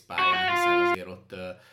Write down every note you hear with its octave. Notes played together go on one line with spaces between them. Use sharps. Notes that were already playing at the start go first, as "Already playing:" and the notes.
F#4
F#4
F4